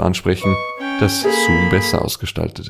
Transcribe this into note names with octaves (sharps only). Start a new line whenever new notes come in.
B4 D#5 C#6
C#4 G5
A#3 G#4 A4 G#5 B5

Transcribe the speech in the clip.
ansprechen, dass Zoom besser ausgestaltet